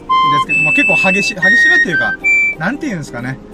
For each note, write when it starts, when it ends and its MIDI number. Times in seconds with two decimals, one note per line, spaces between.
0.09 0.42 84
0.49 1.29 100
1.42 1.83 94
1.92 2.14 91
2.24 2.50 98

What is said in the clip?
ですけど、まあ結構激しい、激しめっていうか、なんて言うんですかね。